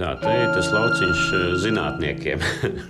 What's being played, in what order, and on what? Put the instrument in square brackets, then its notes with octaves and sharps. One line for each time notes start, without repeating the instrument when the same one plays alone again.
[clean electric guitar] C#3 E3 [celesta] C#5 A5 [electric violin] F6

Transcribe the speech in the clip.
tā te ir tas lauciņš eh, zinātniekiem.